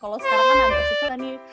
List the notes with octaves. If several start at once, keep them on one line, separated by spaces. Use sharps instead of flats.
C5
D5